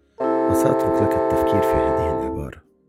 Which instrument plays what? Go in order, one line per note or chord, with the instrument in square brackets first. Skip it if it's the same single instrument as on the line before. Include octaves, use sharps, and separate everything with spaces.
[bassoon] C3 [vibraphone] C4 E4 [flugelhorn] A4